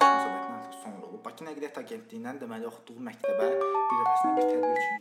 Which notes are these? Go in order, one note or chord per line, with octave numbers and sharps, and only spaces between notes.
G3 C#4 F#4
C#5
G4
D6
A5
C#6
F#5
D#4
B4
G#5
B6